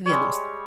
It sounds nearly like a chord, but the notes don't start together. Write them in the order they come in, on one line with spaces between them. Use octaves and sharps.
C#5 G3 G#3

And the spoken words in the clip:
ведомств.